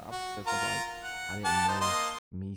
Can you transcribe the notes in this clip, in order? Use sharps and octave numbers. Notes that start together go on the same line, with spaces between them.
F#4
F4 A#4 A#5
F#5
G4 F#5 A5
D#4 C5
A#3 D#5 C6